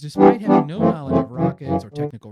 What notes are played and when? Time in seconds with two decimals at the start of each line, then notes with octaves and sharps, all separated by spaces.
0.18 E3 G3 B3 D4
0.47 E3 G3 B3 D4
0.77 F#2 C#3 E3 A3 C4
1.06 F#2 C#3 E3 A3 C4
1.36 F#2 C#3 E3
1.65 F#2 C#3 E3
1.94 D3